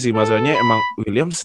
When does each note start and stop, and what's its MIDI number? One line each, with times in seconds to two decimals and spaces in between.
0.15 0.53 69
0.55 0.91 83